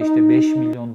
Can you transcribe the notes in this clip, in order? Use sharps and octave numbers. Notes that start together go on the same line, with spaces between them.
D#4